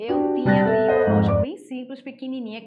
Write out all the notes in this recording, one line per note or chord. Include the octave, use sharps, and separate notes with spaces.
D4 F#4 G4
C3 G3 A5 F#6 A6 A#6
A4 E5
A4 C5 D#5 F#5
F2 G#2
D5 D6